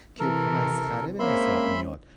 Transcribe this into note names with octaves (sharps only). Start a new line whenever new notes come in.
C3 E3 A4 A#4
G#3 A#3 C4 C#4 E5 B5 C6